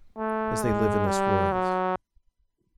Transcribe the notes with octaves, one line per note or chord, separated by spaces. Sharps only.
A3
G#3
G3
F#3